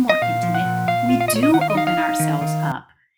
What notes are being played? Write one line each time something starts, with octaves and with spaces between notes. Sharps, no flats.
D#5
A#2 F5
F3
F#5
A#2
A#2 F5
F4
F5
D#5
A#2 C#5
D#5
D#3 F#5
F5
D#5
D#4 F5
F5
D#4
D#3
D#3